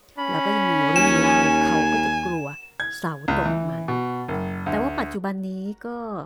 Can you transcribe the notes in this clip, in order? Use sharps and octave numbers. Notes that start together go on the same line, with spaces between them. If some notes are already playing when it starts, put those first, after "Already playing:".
C#4 B5
D#2 G#5 E7
G#6
C#2
E3
B2
F#1
D2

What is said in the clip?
แล้วก็ยังมีเรื่องเล่า เขาก็จะกลัวเสาตกมันแต่ว่าปัจจุบันนี้ก็